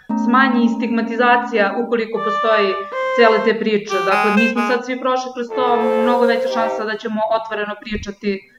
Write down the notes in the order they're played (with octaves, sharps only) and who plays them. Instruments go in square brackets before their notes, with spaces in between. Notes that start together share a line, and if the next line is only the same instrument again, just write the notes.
[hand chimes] A3 B3 C#4 A#5
[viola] D5
C5
[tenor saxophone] G4
G#3
C5
G#3
[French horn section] F2 G#2 A4
[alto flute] C5
[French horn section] D#4 G4